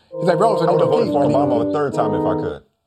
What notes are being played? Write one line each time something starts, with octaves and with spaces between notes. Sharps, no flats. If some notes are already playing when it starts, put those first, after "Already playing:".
D#3 E4 A#4 C5
G2 D4
D#3 B3 D#4 G#4 A4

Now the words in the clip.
He's like, Rose, I I need would have voted keys. for I Obama a third time if I could.